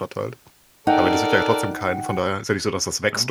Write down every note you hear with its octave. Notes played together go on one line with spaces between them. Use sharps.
D#4 A4 A#4 D5 F#5 G5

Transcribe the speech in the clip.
das halt. Aber das wird ja trotzdem keinen, von daher ist ja nicht so, dass das wächst